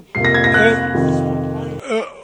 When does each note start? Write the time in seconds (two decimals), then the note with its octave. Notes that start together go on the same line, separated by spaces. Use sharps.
0.15 F2 C3 F3 A#3 C7
0.25 A#6
0.34 G#6
0.44 A#6
0.54 F#6
0.94 F2 C3 D#3